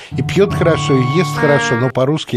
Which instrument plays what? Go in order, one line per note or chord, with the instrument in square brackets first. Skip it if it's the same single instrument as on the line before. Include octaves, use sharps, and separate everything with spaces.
[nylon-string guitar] D3 E3
[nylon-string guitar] A2 D3 E4 [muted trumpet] C#6
[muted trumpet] A#3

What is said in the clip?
и пьет хорошо, и ест хорошо, но по-русски